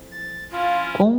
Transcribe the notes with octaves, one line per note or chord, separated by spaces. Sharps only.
A6
C#4 E4 F4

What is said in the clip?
com